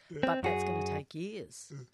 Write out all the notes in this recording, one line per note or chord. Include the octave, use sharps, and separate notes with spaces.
C4
F#2 F#4 G#4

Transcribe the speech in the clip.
Yeah. But that's going to take years.